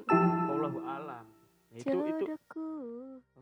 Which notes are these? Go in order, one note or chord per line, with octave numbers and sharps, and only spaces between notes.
F3 E4 G4 A5 E6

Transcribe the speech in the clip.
Mm-mm. wallahu alam. Nah, itu itu oh,